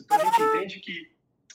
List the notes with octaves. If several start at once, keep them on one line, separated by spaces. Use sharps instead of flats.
G#5
D#5
A5
A#5
A4